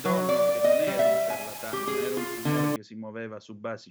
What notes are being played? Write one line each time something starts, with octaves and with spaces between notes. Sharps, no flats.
F#3
D5
D5
D#5
G3
E5
G#5
G4
G#4
F4
D3